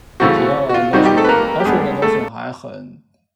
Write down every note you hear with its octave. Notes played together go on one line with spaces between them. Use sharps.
C#3 E3 A3 C4 F#4
F#4
F4
D#3 G3 C4 D#4 F#4
G3 G4
A3 A4
B4
A#3 A#4
G4
D3 G3 G#3 B3 G#4
A3 A4